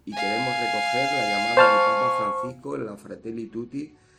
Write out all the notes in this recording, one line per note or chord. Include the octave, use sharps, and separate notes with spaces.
F5 G#5
C5 A5 C#6 F6